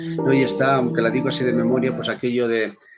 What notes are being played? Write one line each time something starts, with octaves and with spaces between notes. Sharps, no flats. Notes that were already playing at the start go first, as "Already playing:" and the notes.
Already playing: E3
D4 A#4
G3
E3
D4
E3 C5
A#3 E5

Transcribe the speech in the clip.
¿no? Y está, aunque la digo así de memoria, pues aquello de,